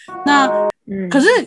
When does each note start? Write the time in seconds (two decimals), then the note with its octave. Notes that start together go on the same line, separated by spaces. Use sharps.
0.08 F#4
0.26 G#3
0.44 D#4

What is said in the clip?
那嗯，可是